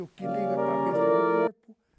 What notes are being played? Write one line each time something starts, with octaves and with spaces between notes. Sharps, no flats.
C#3 G3 A#3 C#4 D5 F5
A#4 D5
F3 A3 E4 A#4 D5